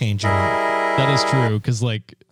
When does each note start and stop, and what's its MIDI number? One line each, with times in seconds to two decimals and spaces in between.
0.24 1.47 55
0.24 1.47 64
0.24 1.47 68
0.24 1.47 70
0.24 1.47 75
0.24 1.47 76